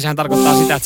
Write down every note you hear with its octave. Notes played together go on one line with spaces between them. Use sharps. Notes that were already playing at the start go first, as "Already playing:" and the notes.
G3 C4 G4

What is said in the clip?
sehän tarkoittaa sitä, että